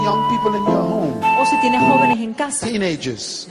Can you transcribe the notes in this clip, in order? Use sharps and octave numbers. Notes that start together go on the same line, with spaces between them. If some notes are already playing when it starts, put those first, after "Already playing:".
Already playing: D3 A3 B5
F3 A3 C4 E4
A5
C3 E3 G#3 B3